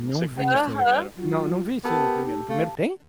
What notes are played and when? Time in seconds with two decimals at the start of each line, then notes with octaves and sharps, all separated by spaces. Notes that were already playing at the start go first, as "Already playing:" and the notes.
1.17 F#3 F4
1.84 B3 G4 A4 A#4
2.26 D#4
2.49 A3 F5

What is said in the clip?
Não, Não sei vi. como é no primeiro. Não, não vi isso aí no primeiro. No primeiro tem?